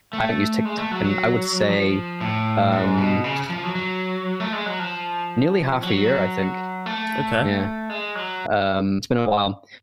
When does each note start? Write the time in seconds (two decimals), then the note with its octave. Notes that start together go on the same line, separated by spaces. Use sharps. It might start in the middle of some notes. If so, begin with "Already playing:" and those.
0.13 A3
0.65 G#3
0.78 A3
0.91 F#3
1.04 F#3
1.68 F3
2.20 A2
2.72 G#2
2.98 B2
3.24 C#3
3.50 F3
3.63 F#3
3.75 F#3
4.40 A3
4.53 G#3
4.66 F#3
4.79 F3
5.83 F#3
6.86 A3
7.90 G#3
8.15 F#3